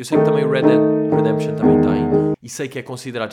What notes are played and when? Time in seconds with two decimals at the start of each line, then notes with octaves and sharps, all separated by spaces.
0.12 D#3 A3 D#4
0.62 D#3 A3 D#4
1.12 D#3 A3 D#4
1.62 E2 D#3 G#3
2.12 D#3 G#3